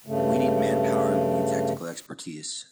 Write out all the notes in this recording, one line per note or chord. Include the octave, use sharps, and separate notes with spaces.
G2 C#3 A3